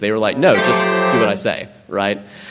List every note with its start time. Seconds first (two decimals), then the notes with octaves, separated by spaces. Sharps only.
0.22 C#3
0.54 F3 F#3 G4 A4 C5 E5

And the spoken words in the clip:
They were like, no, just do what I say, right?